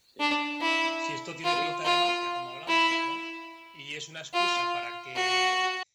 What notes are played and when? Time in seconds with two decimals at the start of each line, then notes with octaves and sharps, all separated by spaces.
0.20 D4
0.61 E4
1.45 F4
1.85 F4
2.68 E4
4.33 F4
5.16 F#4